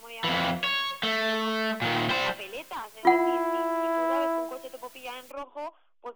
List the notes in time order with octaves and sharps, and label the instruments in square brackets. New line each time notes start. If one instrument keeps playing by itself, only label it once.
[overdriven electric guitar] F2 E3
C#5
A3
A#2 D#3
G3 C5
[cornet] E4 [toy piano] F4 F#5